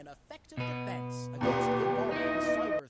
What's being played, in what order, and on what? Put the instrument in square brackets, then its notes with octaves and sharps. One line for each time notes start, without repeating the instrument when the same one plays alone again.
[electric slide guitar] B2 B4
[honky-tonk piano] D#2 A#2 B3 [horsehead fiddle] G4
[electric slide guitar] D#4 E4 [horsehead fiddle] D#5